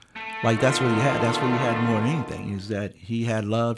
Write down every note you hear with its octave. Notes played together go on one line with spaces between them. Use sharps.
A3
B2 D3 D#3 D#4 F4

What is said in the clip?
Like that's what he had. That's what he had more than anything is that he had love.